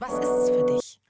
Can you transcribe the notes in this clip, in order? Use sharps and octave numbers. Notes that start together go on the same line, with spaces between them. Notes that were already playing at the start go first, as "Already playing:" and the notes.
B2 D3 E3 F#3